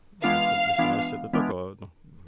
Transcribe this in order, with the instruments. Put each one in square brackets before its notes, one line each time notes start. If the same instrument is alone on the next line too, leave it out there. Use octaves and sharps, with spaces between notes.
[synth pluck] E3 G#3 B3 D4 F4 [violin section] F5
[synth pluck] E3 G#3 B3 D4 F4
E3 G#3 B3 D4 F4